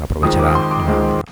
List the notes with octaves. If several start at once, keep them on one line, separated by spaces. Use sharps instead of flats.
F2 D#3 G#3 C4 D#6
D6
C6
D6
F2 D#3 G#3 C4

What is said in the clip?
aprovechará la,